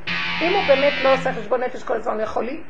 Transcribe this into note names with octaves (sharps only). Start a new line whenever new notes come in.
F2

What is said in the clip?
אם הוא באמת לא עושה חשבון נפש כל הזמן, הוא יכול